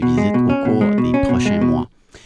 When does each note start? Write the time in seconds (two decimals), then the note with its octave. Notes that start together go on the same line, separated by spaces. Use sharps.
0.02 B2
0.18 G#3
0.34 B2
0.49 C#4
0.65 B2
0.81 G#3
0.98 B2
1.14 C#4
1.29 B2
1.45 G#3
1.61 B2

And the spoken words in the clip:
visites au cours des prochains mois.